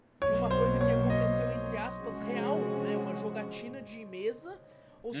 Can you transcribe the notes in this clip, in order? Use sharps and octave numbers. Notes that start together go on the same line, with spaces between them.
B1 B2 F#3 A#3 C#5
C5
C#5
D#5
C3 F3 G#3 C#4 F#4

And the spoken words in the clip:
de uma coisa que aconteceu, entre aspas, real, né? Uma jogatina de mesa. Ou uhum.